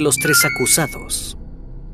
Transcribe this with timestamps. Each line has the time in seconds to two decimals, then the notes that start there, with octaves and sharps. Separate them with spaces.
0.17 D7
0.25 F#6
0.33 F6
0.41 C7
0.49 C#7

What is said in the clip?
los tres acusados.